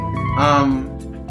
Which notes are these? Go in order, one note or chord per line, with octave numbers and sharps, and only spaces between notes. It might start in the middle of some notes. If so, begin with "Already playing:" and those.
Already playing: G#2 E3 B5
C3 C#6
C6
F2 B5